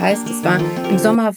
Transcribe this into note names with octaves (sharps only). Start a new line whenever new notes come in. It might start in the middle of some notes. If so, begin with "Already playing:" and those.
Already playing: D4 G4
A#3
A#3
D#3
A#4
F3 F4 A4
C4
G4 A#4
D3